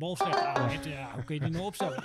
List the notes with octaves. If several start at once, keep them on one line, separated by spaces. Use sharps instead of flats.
G4
G4
F4
C#4
C4